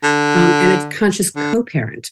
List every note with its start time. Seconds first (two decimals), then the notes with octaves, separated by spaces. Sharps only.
0.03 D3
1.36 D3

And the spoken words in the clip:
um, and a conscious co-parent.